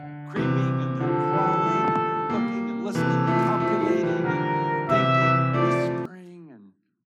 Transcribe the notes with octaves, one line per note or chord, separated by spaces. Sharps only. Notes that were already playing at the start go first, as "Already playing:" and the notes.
Already playing: D3
C3 E3
D3 F3 A4
E3 G3
F3 A3
G3 A#3
C3 E3 A4
F3 A3
F3 A3
F3 A3
E3 G3
D3 A#4
C3 E3 E5
C3 E3
F3 A3 D5